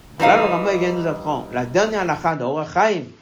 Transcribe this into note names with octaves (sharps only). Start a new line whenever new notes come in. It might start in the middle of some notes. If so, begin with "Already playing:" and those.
E3 G3 D#4 F5